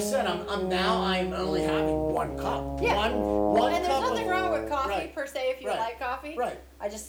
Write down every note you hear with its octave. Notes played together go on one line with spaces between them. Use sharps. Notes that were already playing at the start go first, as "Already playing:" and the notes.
Already playing: G#3
F#3
D#3
C#3
G#2
A2